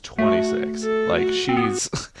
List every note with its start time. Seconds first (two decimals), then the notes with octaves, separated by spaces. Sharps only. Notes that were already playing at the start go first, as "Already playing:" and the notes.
0.18 A3 F#4
0.83 A4
1.16 F#4
1.48 C4 F#4
1.57 B3